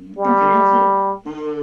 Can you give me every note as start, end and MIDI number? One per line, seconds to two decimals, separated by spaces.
0.18 1.14 55